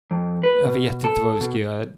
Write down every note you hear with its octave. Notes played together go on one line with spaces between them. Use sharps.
F2
B4
B2
A4
B2